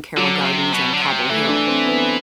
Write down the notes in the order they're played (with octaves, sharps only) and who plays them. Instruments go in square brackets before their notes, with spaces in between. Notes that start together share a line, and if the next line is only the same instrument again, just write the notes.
[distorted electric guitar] D3 [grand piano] F#3
[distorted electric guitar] B2
C3
B2
D3
C3
[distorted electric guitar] E3 [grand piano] A3
[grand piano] D4
C4
B3